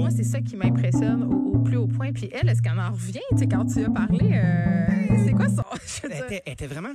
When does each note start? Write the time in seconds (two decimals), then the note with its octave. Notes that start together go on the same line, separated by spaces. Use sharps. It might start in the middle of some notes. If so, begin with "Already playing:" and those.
Already playing: A#2 A3 B3
0.64 B2 A#3 C4
0.94 C4 D4
1.09 B3 C#4
1.31 C4 D4
1.53 A#2 B3 C#4
2.42 A#2
3.31 A2 C4 D4
3.54 B3 C#4
3.76 B3 C#4
3.88 A#3 C4
3.98 A3 B3
4.10 F3 G3
4.21 A#2 F3 G3
4.42 E3 F#3
4.66 F3 G3
4.88 F#3 G#3
5.10 A#2 G3 A3
5.32 G3 A3